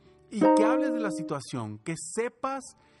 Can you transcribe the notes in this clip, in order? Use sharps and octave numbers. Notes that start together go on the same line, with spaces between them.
D#4 C5 A#5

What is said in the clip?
y que hables de la situación, que sepas